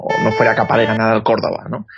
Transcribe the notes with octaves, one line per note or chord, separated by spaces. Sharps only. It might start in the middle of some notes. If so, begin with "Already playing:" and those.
A4
A4
D4